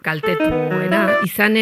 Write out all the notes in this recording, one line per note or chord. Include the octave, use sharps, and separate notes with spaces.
A4
D#4
B3
F#3
E4
D5